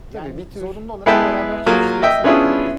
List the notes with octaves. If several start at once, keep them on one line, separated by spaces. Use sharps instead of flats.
G#3 B3 E4 B4 G5 A5
F#3 A#3 F4 G#4 A#4
D#5 E5 G5
B3 C#4 D4 E4 F4 G#4